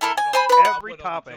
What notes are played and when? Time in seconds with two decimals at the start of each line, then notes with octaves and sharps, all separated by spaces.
0.01 A3 E4 A4 A#4
0.17 G#5
0.33 C5 G#5 B5
0.49 B4 B5
0.65 F#5